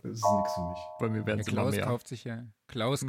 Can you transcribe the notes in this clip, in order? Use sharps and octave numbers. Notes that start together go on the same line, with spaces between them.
D#5 F5 A5 B5 C#6